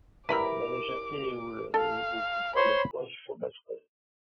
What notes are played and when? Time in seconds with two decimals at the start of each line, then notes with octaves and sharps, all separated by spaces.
0.29 E4 G4 A#4 B4 B5 D6
1.74 A4 F5
2.56 C5 C#5 B5 C6